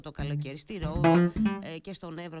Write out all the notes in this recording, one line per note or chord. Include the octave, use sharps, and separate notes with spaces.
D3
E3
D3
E3
F3
A3
G3